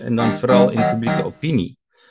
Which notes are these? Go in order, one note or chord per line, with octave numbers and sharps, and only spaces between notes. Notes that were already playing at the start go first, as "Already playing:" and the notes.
D#3 G3 D4
D#3 G3 D4
D#2 D#3 F#3
D#2 D#3 F#3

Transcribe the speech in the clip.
En dan vooral in de publieke opinie.